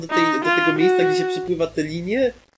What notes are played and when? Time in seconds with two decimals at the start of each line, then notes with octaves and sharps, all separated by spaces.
0.11 D#4
0.45 F4
0.79 F#4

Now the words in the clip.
do, tej, do tego miejsca, gdzie się przepływa te linie,